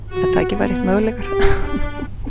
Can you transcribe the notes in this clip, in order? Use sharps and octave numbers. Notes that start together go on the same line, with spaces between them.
F#4
B3
G4
D4